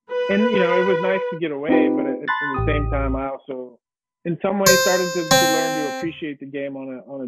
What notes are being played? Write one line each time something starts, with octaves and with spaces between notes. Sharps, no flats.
B4
C4 D#4 F4 G4 B4
A5 B5 C6 F#6 A6
A1 G4 D#6
C5
C4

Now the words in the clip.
And, you know, it was nice to get away, but at, at the same time, I also in some way started to, to learn to appreciate the game on a on a